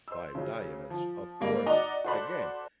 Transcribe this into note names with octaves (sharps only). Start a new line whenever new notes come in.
C5 E6
C#3 F#3
F3
G#2 G3 A#3
D#4 F#4 D5 D#5 F#5 A#5
F#4 A4 C5 D5 B5 F#6